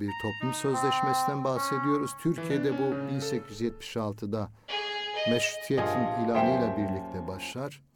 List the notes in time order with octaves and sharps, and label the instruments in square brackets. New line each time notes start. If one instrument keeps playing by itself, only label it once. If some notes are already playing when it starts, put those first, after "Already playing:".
[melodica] A#5
D#4
C4
C#4
[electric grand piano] E3
D4
C#4
C#3
A4
[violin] G#4
D#5
[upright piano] A#1 G4 G#6 [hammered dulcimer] F3 [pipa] F4 G#4 D#5
[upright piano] D#2 F#3 A#3 [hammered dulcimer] C#4 [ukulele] C5 E5 G5